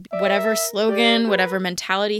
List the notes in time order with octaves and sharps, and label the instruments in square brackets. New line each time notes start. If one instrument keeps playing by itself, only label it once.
[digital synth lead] D5 [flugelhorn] E5
[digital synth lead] C#5
A#4
[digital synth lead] G4 [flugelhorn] D5
[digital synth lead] G4 [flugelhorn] B4
[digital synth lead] A#4